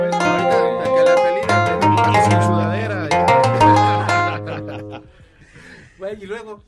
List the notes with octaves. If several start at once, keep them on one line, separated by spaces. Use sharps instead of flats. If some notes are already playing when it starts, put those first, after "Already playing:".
Already playing: F3
G#4
D#4 F4
C4
A#3
C4
F4
G#4
F2
G#2 F4
F2
G#2 D#4
A#3
G#2
F2 G#3
G#2
F3
F2 F3
C3 A#3
A#2 C4
G#2 D#4
G#4
F4